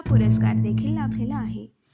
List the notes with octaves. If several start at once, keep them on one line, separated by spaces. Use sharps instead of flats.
A#1 A2